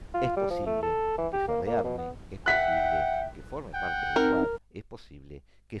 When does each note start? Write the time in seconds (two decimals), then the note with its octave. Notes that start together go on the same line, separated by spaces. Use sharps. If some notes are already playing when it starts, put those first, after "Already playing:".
0.14 F4
0.37 G3
0.51 F3
0.66 A3
0.83 A4
1.18 E3
1.33 G4
1.48 A#3
1.67 A#3
1.84 B2
1.98 B3
2.46 E5 F#5 G5 F#6 B6
3.74 F#5 G5
4.16 C4 D#4 A#4